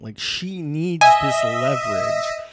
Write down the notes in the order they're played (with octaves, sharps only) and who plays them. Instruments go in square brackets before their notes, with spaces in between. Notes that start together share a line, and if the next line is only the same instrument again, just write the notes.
[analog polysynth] D#5 E5 [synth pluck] G#5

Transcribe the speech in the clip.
Like she needs this leverage